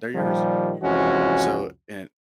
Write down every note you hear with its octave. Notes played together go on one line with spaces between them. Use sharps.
A#2 D#3 F3 G3
C2 F2 E3 G#3 C#4 F#4